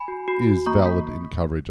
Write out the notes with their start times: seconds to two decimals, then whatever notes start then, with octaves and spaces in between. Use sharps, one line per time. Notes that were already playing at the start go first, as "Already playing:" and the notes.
Already playing: G#5 B5
0.08 F#4
0.28 F#4
0.47 F#4
0.66 A#3 A#5 C#6
0.86 A#3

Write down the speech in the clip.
is valid in coverage.